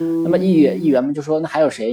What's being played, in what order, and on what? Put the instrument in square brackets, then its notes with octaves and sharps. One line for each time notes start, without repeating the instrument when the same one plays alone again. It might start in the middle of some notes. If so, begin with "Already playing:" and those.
Already playing: [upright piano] E3
F#3